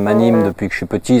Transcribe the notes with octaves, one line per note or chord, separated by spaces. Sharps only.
G#3
F#3
E3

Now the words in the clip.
m'anime depuis que je suis petit.